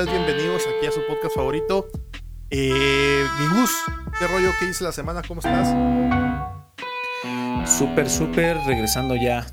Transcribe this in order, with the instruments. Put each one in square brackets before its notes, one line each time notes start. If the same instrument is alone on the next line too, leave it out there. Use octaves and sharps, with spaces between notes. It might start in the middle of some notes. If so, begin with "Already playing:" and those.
[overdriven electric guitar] A4 F5
[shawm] E4
A4
[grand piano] C#2 F5 A6 [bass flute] B3 [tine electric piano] E4 [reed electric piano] G5
[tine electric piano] F#2 D3 [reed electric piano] F#5 C#6
[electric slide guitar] B4
B2
E2
G#5
G5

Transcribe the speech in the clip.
vez bienvenidos aquí a su podcast favorito. Eh, mi Gus, ¿qué rollo? ¿Qué hice la semana? ¿Cómo estás? Súper, súper, regresando ya